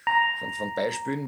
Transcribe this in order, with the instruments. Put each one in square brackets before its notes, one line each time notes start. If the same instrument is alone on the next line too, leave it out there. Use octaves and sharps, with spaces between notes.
[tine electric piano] A#5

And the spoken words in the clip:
von, von Beispielen,